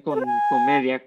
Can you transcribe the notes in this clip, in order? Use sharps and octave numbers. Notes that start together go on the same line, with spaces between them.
D5
A4
C5
G#5